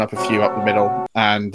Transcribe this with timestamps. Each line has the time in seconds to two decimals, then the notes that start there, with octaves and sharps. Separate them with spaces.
0.15 C3 F#3 A3 F#4
0.43 A4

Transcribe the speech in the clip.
up a few up the middle, and